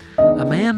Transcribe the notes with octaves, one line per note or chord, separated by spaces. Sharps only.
D#3 G#3 B3 D4 D#5
G#3 B3 D4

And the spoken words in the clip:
A man